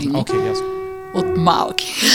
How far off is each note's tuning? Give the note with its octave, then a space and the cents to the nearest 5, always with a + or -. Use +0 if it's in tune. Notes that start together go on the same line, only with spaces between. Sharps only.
F#4 +40
F#4 +0